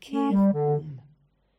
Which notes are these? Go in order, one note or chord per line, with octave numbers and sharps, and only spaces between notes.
C#4
G3
D3